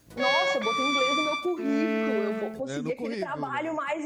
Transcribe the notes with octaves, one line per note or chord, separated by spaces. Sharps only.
C#5
D6
A3